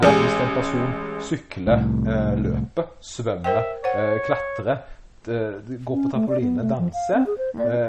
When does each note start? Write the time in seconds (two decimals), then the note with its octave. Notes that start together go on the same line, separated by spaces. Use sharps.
0.03 A1 G#3 G4 G#5
1.67 C2 A2
3.44 A#4 C5 E5 G5
3.84 C5 C#5 F#5
5.93 C#4
6.15 A3
6.29 D5
6.41 B3
6.61 A3
6.79 F3
6.94 F5
7.14 C4
7.26 G#4
7.38 C5
7.58 D5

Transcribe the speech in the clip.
det at Hvis en person sykler, eh, løper, svømmer, eh, klatrer, eh, går på trampoline, danser mm.